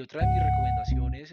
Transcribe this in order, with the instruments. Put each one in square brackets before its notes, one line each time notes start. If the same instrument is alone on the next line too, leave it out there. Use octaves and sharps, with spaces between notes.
[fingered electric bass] C#2 G#2 [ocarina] F#5
[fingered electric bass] C2 C4